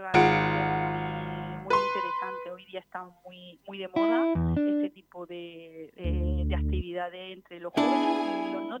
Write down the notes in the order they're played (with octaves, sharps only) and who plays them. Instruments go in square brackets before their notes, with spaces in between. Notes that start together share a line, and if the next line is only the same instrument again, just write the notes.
[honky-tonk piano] G#1 G#3 F4 F#5 D7
B4 C6
[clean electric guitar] E4
E2
D4
[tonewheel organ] D2
[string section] B3 G#4 G#5 [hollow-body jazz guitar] D4 E4